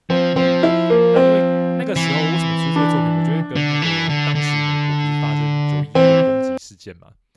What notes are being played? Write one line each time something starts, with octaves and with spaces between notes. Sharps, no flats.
F3 C4
F3 C4
E4
A#3
C4
E3
D4
D3
E3
D3
D3
E3 C4